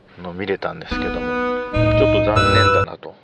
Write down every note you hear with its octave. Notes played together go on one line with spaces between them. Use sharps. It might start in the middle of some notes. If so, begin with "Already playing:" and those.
B3 D#4
C2 A2 D#4
G2 B4 E6